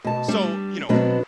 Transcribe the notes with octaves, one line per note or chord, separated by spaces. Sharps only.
B2 A5
G3 D4
B2 F#3 B3 C4 D4